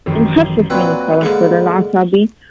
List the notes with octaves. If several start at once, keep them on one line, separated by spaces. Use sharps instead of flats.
A1 F#2 D#3
A#2 F#3 C4 B4 D5
G#2 D3 A#3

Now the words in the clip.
نخفف من التوتر العصبي.